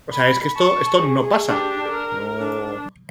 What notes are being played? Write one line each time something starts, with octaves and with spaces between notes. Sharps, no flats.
B5
A5 C#6
G#4
D4 G4
A#4
D4